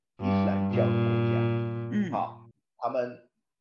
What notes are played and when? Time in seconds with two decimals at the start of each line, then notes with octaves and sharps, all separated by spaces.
0.21 G2
0.72 A#2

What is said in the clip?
伊斯兰教的国家，嗯，好，他们